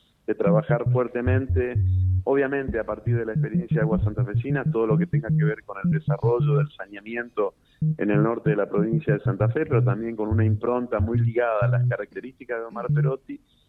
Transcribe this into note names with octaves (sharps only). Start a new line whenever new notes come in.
F3
D#3
D3
B2
F#2
G#2
F2
G#2
F#2
A#2
D#3
D3
F3
D#3
D#3
F#3
G#2
B2
A#2
D3
D#3
D#3
F3
D3
D#3
F3
D#3
D3
B2
D3
D#3
D3
D#3
F3
D#3
D3
B2
A#2
B2
F#2
G#2
F#2
A#2
B2
D3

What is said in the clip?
de trabajar fuertemente, obviamente a partir de la experiencia de Aguas Santafesinas, todo lo que tenga que ver con el desarrollo del saneamiento en el norte de la provincia de Santa Fe, pero también con una impronta muy ligada a las características de Omar Perotti